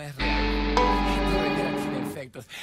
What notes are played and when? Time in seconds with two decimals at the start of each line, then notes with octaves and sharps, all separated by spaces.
0.20 G1 G#2 D3 A4
0.77 G3 B3 G#4